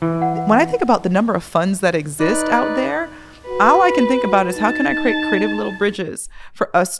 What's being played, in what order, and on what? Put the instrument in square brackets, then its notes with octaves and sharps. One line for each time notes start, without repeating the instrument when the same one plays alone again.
[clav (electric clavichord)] E3
[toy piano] F#5
[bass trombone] D#4 [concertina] B4 D5 F#6
[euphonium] F#4 [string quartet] B4
[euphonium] F#4
[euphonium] D#4 [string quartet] A5